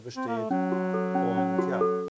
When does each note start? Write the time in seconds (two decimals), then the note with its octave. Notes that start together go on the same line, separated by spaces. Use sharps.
0.16 C4
0.28 A#3
0.38 A3
0.51 F#3 C#4
0.72 F#4
0.94 A4
1.15 C#4
1.38 C#4
1.59 F#4
1.81 A4